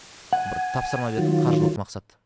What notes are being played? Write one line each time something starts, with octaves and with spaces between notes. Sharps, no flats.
F#5 G#5
D#3 F#3 F4